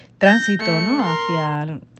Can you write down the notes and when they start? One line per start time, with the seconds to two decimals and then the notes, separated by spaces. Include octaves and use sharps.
0.23 G6 A#6
0.59 A3 C#7
1.02 A#4 C6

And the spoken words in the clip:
tránsito ¿no? hacia el